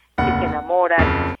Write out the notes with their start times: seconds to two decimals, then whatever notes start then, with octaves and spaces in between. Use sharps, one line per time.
0.18 F1 D#2 C#3 F#5
0.98 F#1 F2 C#3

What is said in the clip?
que se enamoran,